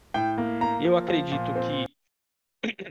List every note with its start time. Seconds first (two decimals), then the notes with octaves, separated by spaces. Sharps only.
0.14 A2 G5
0.38 A#3
0.61 A#3 A#5
0.85 F3
1.08 F3
1.32 A#2
1.55 C4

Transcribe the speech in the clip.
Eu acredito que